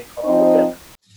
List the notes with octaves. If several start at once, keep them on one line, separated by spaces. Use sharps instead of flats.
F3 C4 D#4 C5 D#5